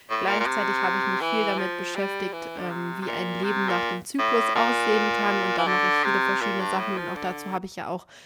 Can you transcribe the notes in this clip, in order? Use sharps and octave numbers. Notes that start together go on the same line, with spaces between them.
A2
A#2
A#2
C3
E3
F3
G3
E3
D3
C3
C3
A#2
C3
A#2
A2
A#2
E3
D3
C3
A#2
G2
A2
F3
D3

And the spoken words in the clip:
Gleichzeitig habe ich mich viel damit beschäftigt, ähm, wie ein Leben nach dem Zyklus aussehen kann. Und da mache ich viele verschiedene Sachen. Auch dazu habe ich ja auch